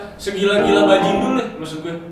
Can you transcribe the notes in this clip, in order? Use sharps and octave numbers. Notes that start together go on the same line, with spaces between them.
A#3 D#4 A4 F5 G5 A5
F3 G#3 C4 E4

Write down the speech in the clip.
segila gila Bajindul deh maksud gua.